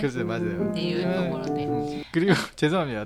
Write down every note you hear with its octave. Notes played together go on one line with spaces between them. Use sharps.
F3
F3
G#3
F3
C3
C3
D3
D3